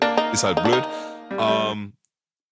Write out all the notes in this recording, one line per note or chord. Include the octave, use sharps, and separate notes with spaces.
A#3 D4
D#4
D#4
D4
D#4
G3
A3
G3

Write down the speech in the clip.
ist halt blöd. Ähm,